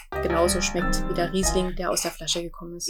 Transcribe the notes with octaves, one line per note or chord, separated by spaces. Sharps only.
C#2 G4 D#5
A#1
G3
D#3 F#3 G3 C4 E6 A6
G#1 E3 F4 D#5 G#5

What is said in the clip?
genauso schmeckt wie der Riesling, der aus der Flasche gekommen ist.